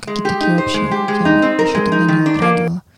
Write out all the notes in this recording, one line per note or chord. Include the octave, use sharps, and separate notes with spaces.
G#3
G4
D#4
C5
G#3
G4
G#3
D#4
C4
A#4
G#3
D#4
D#3
D4
A#3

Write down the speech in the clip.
какие-то такие общие темы еще тогда не затрагивала.